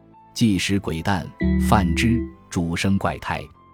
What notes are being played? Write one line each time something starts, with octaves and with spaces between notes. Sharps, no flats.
D2 F#3 E4 B6